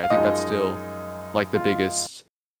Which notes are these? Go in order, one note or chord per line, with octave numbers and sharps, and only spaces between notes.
F5
F#2 F3 G#3 D#4 D#5
F4 F5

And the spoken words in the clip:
I think that's still like the biggest